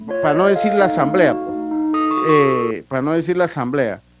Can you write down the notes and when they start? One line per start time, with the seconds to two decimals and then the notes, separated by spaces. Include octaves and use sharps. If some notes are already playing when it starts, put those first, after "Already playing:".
Already playing: A3
0.09 F4 C#5
0.32 A3 D#5
0.56 A4 F5
0.80 D#4
1.02 A3
1.24 F#4
1.48 D#4
1.71 D#4
1.93 A4 D#6
2.11 C#6
2.17 F#4
2.29 C#6
2.39 A4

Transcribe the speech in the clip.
para no decir la asamblea, pues, para no decir la asamblea.